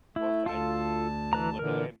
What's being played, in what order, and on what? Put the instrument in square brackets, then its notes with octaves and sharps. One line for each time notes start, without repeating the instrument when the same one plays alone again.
[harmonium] A3 [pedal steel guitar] E4
[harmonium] D2 A5 [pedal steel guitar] F4 A4
[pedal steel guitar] E3 B4 A#5
[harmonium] A#2 D3 E3 [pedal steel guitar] A#4